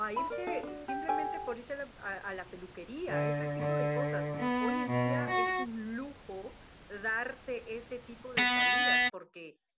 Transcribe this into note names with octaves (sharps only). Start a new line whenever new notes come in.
E4 B5
A#4 D5
D#4 F#4 A4 F5
D4 F#4
G4
G4 A4 C#5 G#5
D3
D3
B3
B2
F#4
B3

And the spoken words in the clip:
a irse simplemente por irse a la, a la peluquería, ese tipo de cosas. Hoy en día es un lujo darse ese tipo de salidas, porque